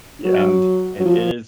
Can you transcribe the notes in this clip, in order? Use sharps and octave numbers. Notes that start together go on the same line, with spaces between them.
F#3
F#3
F3